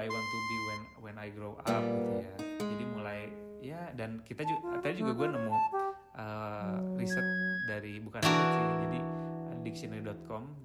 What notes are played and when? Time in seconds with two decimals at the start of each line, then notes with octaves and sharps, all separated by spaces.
0.10 C6
1.67 A#2 G3 A#3 B3
2.39 D#4
2.60 G#3
4.44 A5
4.62 F4
4.82 F#4
4.98 A3
5.17 F4
5.33 C#5
5.50 A5
5.72 G4
6.59 F#3
7.10 G#6
8.22 E3 D4 F#4 A#4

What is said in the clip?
I want to be when when I grow up gitu ya. Jadi mulai ya dan kita juga tadi juga gue nemu uh, riset dari bukan riset sih. Jadi dictionary.com